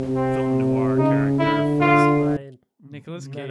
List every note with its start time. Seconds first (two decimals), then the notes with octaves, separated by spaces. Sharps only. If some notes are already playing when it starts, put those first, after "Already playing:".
Already playing: C3
0.15 C4
0.98 C#3 D#4
1.39 D3 E4
1.80 F4